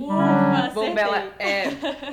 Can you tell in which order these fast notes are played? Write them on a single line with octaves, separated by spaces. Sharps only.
G3 D3 C#4 D4 F#3